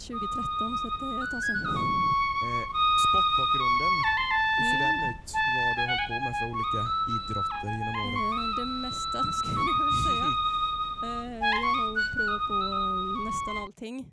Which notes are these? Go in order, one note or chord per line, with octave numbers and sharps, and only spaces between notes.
D#6
D#6
F#6
G#6
F#6
D#6
C#6
C#6
D#6
C#6
A5
C6
A5
A5
G#5
F#5
G#5
G#5
G#5
G#5
C#6
D#6
E6
E6
G#5
G#5
G#5
C6
C#6
D#6
E6
D#6
E6
C#6
D#6
G#5
C6
C#6
D#6
F#6
F#6
D#6
D#6
D#6
E6
D#6
C#6
C6